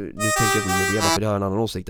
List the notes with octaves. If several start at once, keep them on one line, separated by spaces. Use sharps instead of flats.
D#5
G4
G4
E3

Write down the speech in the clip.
nu tänker jag gå in i det bara för det har jag en annan åsikt,